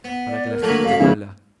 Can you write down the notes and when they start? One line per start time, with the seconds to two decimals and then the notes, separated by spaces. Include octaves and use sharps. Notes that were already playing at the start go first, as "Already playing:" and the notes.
0.04 B3
0.28 D5
0.48 A#4
0.62 F#3 A3 A#3 B4
0.84 F#2 F5 B5
0.99 D1 C#3 E4